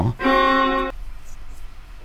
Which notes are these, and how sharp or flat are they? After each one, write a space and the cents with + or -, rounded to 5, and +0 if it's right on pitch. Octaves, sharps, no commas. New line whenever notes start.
C4 +35 F#4 +0